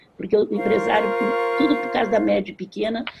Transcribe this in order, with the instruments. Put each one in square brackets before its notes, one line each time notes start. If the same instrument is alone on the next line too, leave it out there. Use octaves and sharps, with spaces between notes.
[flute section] F4 C5 F5 [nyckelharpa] A#4 C#6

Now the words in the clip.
porque o empresário, tudo por causa da média pequena,